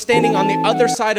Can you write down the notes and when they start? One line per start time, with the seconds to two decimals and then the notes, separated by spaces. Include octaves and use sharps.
0.12 E3 C4 D#4 F#4 A4 A5
0.22 G#5
0.34 A5
0.70 G#5
0.73 F#5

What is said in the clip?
standing on the other side